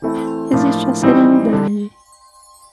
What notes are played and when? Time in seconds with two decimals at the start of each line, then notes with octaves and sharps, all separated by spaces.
0.02 E3 A3 C4 E4
0.52 A2 F3 A#3 D4 F4
1.02 E3 G3 C4 D#4
1.53 D3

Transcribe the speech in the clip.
existe a serenidade.